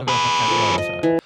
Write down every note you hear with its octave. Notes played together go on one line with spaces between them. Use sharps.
G#4 B4
F3 A4
D#5
E3